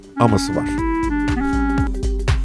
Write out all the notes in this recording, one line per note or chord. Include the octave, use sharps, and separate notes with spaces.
C#4
D4
E4
D4
B3
C#4